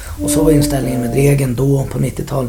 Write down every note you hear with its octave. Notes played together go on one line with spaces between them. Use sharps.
D4
A#2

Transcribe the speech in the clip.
och så var inställningen med Dregen då på 90-talet.